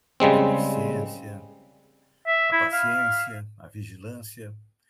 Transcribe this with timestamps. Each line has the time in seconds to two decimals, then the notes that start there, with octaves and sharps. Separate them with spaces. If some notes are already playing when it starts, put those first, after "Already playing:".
0.20 C#3 G3 G#3 C4
2.27 E5
2.53 E4
2.73 F5